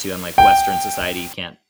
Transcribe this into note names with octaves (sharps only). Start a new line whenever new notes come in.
G5